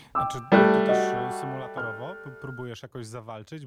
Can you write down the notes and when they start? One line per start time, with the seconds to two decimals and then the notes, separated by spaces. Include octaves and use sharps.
0.15 G5 D6 E6
0.52 G3 A3 A5 F#6
0.89 F#4 D#5
1.77 F6